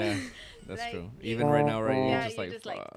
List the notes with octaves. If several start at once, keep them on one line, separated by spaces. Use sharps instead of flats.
D3
C3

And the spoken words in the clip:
yeah, that's Like, true. you- Even right now, right? yeah, you're just like, fuck.